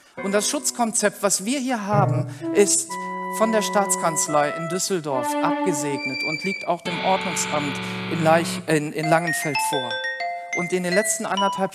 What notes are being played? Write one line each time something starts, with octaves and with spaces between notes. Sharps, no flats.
B3 F#4 C5
B2 D3 D#3
E4
F#3 B5
E5
D4
D7
F#3 A4
F5
A#6
C7
A5
C5
C5
A#6
F5
C7
E5
B5